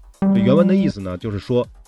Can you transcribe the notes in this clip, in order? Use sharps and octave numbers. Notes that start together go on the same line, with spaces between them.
G3